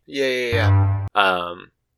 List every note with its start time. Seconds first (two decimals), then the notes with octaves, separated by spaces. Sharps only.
0.52 G2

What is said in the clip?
Yeah, yeah, yeah. Um,